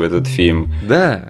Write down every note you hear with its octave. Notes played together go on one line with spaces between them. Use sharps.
C3
F2
D#2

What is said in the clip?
в этот фильм. Да.